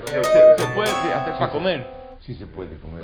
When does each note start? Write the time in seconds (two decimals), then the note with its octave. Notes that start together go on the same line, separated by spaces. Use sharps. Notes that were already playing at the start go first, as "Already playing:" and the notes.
0.07 D3
0.24 D#4 D#5
0.58 B2 F#4 A5
0.86 B3 C4 C#5 E5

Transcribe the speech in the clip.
se, se puede sí, hacer para comer. Sí se puede comer.